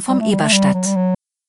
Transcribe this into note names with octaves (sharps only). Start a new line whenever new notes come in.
G3
A3
G3
A3
G3
F#3
G3
F#3